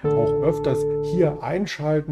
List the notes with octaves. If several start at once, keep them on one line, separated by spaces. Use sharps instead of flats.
A1 D3 A4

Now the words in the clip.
auch öfters hier einschalten.